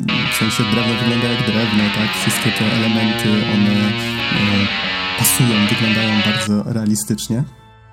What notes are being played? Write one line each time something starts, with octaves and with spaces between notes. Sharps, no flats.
B2
B2
A#2
G2
F#2
G2
A#2
G2
A#2
C#3
B2
A#2
G2
F#2
A#2
B2
G3
G3
F#3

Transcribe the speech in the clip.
W sensie drewno wygląda jak drewno, tak? Wszystkie te elementy, one e, pasują, wyglądają bardzo realistycznie.